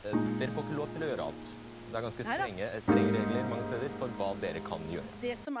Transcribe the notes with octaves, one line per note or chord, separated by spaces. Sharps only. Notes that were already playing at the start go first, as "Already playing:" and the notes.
A#2 G#3 D#4
G#2 G3 A#3 D#4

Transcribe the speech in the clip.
eh, dere får ikke lov til å gjøre alt. Det er ganske strenge, strenge regler mange steder for hva dere kan gjøre. Det som